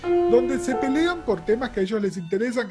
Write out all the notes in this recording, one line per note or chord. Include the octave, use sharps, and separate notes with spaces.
F4
A4 F#5